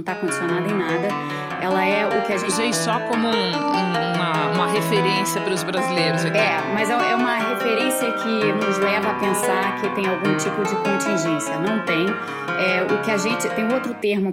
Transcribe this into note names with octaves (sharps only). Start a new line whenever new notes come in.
G#3
C#3
E3
E2
B3
D3
F#3
F2
D4
G3
A#3
A#2
D4
E3
A3
G#2
A#4
D4
G4
A#3
E3
G#3
C#4
E3
B3
E3
G#3
G2
C4
E3
G3
C3
A3
D4
F#4
A3
G3
C4
D#4
G3
C4
D#3
G3
F#2
B2
G#3
B3
B2
F2
C3
D#3
F2
A4
C#4
E4
A3
C#4
F3
A#3
G#2
C#3
F3
G#3
C#3
D4
F3
A#3
G#2